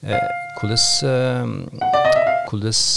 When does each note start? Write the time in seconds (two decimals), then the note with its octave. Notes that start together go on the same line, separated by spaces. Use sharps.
0.12 F5
1.81 F#5
1.93 D5
2.05 D#5
2.16 E5
2.27 F5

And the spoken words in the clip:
hvordan, hvordan